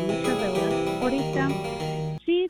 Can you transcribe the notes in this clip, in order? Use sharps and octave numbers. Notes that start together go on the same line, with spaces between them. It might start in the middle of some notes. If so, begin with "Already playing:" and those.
Already playing: E3
C3
G3 G#4
A#3
E3 G4
C3
G3
A#3
D#3
F#2
G3
A#3
D#3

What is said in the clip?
muchas deudas. Ahorita sí